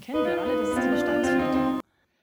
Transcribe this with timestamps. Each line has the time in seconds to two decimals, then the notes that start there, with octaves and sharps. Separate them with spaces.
0.14 D#4 B4
0.25 F4
0.37 D#4
0.46 B4
0.61 B4
0.71 B3
0.76 C4 F4
0.92 D4
1.08 D4
1.23 C4 F4
1.39 C4 D#4
1.54 C4